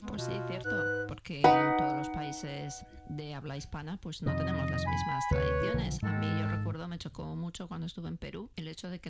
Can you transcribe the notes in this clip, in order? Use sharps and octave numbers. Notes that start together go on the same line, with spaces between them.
G#3 B3
B2 F4
G#2 B4 F#6
D#4 B4 F#5
F2 C3 D#3 D#5
G#5 B5
D2 C3 B4 C#5
A#2 E3
B1 D3 F3
G#2 D#3 G#3 A4